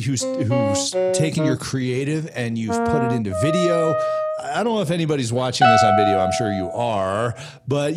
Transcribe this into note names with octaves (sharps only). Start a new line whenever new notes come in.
C4
C#4
F#3
D#3
A#3
D#5
E5 F#5